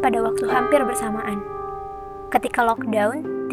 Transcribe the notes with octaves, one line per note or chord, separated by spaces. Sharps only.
G4 G#4 G5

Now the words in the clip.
pada waktu hampir bersamaan. Ketika lockdown